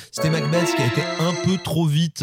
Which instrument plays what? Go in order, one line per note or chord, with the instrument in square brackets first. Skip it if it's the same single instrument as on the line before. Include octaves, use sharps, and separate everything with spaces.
[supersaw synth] B2 A3 C#5 C#7
E4 F4 E5 A5 A#5 E6
F3 E5 B6 C7